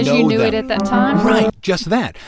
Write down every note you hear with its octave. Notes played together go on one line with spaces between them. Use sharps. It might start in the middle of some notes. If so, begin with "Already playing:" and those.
Already playing: C4
G3
G3
G#3
A3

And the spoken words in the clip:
As you knew them. it at that time? Right, just that.